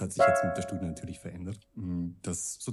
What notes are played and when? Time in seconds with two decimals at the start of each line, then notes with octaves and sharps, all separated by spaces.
0.19 C#5 E5 F5